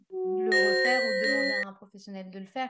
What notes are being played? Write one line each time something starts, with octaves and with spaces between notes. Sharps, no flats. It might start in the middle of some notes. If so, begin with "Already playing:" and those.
F#4
C5 A#6
A#6 B6
C#4 A#6